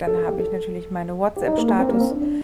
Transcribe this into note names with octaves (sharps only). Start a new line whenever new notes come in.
A4
A4
G4
A4
G4
D#4
A#3
A#3
C4
A#3
C4
D4
D4